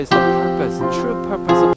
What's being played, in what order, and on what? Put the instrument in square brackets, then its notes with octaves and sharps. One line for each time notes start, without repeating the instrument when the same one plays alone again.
[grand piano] F3 C4 F4 [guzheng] G4
[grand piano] F3 C4 F4
[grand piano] F3 C4 F4 [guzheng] G#4